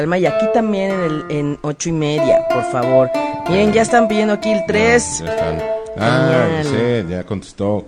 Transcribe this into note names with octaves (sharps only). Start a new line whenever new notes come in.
A3
F3
E4
F4
E4
D4
F4
F4
E4
F4
E4
D4
A3
A#3
A3
F3
D3
A#2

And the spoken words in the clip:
Alma y aquí también en el en ocho y media, por favor. Miren, ya están pidiendo aquí el 3. Ya, están. Ah, dice, ya contestó